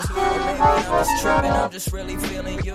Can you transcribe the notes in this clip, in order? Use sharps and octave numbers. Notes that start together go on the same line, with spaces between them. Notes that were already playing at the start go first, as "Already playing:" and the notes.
F#4 G4 C#6
C#3 D4 F#4 G#4 A4
C#3 E3 D#4 F4
A5 A#5
D#3 G#3 C4 D#4 A#4 C#5
G#2 G3 A#3 C#4